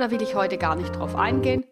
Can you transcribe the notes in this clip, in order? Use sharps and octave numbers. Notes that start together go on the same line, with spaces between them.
C4 C5
G#3
F2
D4 A#4
G#3
G4
G#2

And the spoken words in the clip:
da will ich heute gar nicht drauf eingehen,